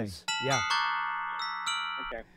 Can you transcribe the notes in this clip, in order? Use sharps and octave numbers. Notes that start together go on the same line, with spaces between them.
A5 F6 B6 E7 F#7
D#6 F6 F#6 C7 C#7
A#5 C#6 D6 F#6 G6 A6
E6 B6
E6 F6 D7 F#7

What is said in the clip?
is. Yeah. Okay.